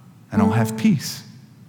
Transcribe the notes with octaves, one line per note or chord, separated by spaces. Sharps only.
A3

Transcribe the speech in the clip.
and I'll have peace.